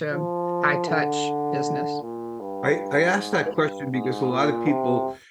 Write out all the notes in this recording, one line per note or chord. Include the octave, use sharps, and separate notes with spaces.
F3
D3
A#2
G2
G#2
G2
G#2
A#2
C3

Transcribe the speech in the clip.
a high touch business. I, I asked that question because a lot of people